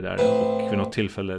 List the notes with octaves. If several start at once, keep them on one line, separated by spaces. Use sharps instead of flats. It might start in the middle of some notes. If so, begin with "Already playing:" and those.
A1 C4 E4 B4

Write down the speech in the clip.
där. Och vid något tillfälle